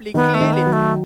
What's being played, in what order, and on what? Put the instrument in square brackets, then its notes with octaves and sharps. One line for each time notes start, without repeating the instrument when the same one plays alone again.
[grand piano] D#3 [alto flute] B3
[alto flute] A3
[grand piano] D#3
[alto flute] B3
[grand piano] F#3
[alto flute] A3